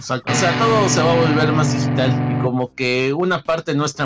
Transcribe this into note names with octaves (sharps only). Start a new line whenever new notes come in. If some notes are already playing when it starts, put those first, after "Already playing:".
B2 D3